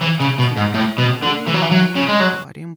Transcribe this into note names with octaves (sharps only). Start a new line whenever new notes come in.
E3
C#3
B2
G#2
A2
B2
D3
E3
F#3
E3
F#3
C#3
G#3
F#3